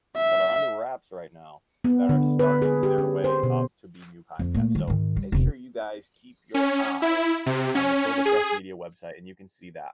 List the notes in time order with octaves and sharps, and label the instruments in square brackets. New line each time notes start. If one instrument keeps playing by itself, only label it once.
[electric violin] E5
[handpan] B3
D3
B4
G#4
G4
C#4
C5
B2
[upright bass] F2
A#2 A3
D#3 G3
G#2 D#3
G3
E1 C3
[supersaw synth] C#4
E4
C3
C#4
G#4